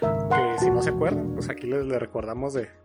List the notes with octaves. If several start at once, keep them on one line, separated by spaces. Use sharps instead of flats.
G#1 C#2 A#4 E5
A#4 F#5 C6
E1 A#1 F#4 A5
D4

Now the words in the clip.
que si no se acuerdan, pues aquí les, les recordamos de